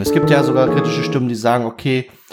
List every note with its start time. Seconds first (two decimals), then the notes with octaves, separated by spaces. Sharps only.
0.06 D4 A4
0.23 D#3
0.67 E3 A#3 G#4 C#5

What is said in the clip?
Es gibt ja sogar kritische Stimmen, die sagen, okay,